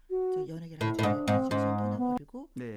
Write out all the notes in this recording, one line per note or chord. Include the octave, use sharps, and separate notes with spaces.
F#4
A2 E4
A2
G#2 D4
G#2 C4
G#2 C#4
B3